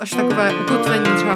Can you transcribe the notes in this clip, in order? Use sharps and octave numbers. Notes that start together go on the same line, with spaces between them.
F3 B3
D3
F3
D3 A#3
D3
F3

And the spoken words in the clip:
až takové ukotvení třeba